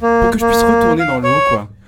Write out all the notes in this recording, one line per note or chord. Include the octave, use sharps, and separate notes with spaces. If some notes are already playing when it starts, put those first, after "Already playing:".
A#3
A#3
F5
C#5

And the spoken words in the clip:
pour que je puisse retourner dans l'eau, quoi.